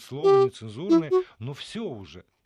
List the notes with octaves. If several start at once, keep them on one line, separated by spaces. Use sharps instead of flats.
G4
E4
F#4